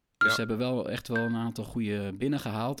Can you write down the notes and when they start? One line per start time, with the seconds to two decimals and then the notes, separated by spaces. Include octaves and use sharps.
0.21 F6
1.16 G6